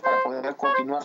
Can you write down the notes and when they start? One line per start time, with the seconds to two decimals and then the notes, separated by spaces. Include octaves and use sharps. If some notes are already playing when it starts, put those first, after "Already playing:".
0.04 C5
0.64 C#5
0.74 C5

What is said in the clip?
para poder continuar